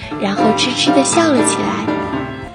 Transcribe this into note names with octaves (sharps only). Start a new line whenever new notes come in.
D3
G3 C4 F4
D3
G3 C4 F4
A2
G3 D4
A2
G3 D4
C3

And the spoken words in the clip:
然后痴痴的笑了起来。